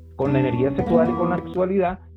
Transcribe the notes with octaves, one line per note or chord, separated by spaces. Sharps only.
D4
C#4
B3
A#3
B3
E3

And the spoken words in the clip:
con la energía sexual y con la sexualidad